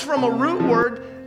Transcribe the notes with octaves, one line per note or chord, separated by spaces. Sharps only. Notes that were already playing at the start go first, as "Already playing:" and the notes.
C3 A5
F3 G#3